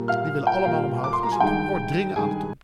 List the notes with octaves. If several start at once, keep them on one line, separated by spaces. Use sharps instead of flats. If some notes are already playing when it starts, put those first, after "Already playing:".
Already playing: A#2 G3 A#3
F5 F6
G5
A#2 G3 A#3 F5
D6
C6
A#5
G#5
G2 D#3 G#3 G5
G2 D#3 G#3 G#4 G#5